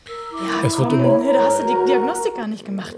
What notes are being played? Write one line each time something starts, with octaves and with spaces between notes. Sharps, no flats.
A#4 E6
E4 D6
E4 B5
E4 A#5
C#5 B5
A#4 A#5
A#4
F#4
A#4